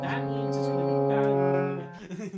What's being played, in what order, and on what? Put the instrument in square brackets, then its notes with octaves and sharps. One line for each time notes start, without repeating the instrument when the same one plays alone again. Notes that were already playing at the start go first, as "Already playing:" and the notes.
Already playing: [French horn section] C#3 [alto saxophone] C4
[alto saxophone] G#3
F#3
F#3
F3